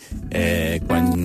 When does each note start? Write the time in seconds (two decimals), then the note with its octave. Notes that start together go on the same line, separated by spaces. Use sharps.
0.11 A3
0.22 B3
0.34 A3
0.81 A3
0.89 B3